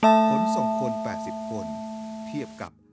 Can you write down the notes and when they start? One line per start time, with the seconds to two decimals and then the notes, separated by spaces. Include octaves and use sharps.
0.03 A3 E5 A5